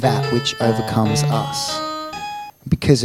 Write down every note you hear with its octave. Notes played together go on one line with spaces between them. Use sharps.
C#3
A4
A2
D3
C#4
D#4
G#5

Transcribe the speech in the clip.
that which overcomes us. Because